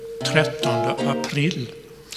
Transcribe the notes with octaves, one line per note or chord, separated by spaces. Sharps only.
C3 D4
A#2 C#3 F4 E5 G#5
A#3 D#4 G4 C5 A#5